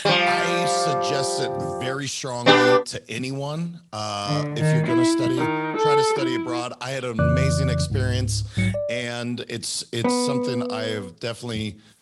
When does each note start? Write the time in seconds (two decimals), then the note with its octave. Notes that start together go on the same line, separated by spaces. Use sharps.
0.05 F3 G3
2.46 B3 D4 G4
4.27 D3
4.58 D#3
4.87 E4
5.37 D#3
5.75 A4
6.18 E4
7.19 F2 C#3 E3 D5 D6 F#6
7.90 C#2 G#2
8.57 A#1 G#2 F#3 C#7
8.74 D5
10.04 B3